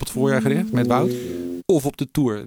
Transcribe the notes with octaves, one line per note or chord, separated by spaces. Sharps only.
A3
B2
F2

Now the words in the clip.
het voorjaar gericht met Wout. Of op de Tour.